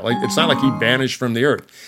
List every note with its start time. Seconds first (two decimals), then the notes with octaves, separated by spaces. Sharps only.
0.11 G3 G#5
0.24 C6
0.37 A#3 C#4 D#6
0.51 C#6
0.63 D#3 C6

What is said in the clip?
Like, it's not like he vanished from the earth.